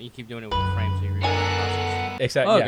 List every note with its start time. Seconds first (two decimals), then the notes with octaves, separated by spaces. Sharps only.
0.51 F#2 D3 B4
1.23 B3 D4 A4 A#4 G#5 F#6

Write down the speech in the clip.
You keep doing it with the frame, so you repeat the process. exactly Okay.